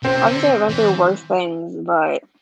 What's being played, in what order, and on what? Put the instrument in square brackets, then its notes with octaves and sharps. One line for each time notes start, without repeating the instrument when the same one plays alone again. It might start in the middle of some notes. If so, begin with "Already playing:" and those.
[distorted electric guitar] C3 [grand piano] C4
[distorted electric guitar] D3
E3